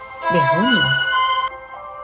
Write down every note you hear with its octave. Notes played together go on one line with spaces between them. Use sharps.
E4
F#6
C6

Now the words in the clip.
辽宁。